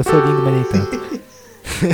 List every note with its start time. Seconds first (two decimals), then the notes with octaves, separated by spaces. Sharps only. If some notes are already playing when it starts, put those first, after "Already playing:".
0.06 F#4 G4 A4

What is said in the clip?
Eu sou lindo, mas nem tanto.